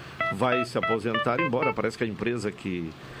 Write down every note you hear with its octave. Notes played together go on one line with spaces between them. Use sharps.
E5
E5
E5
D5
C5
A4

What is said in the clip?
Vai se aposentar, embora parece que a empresa que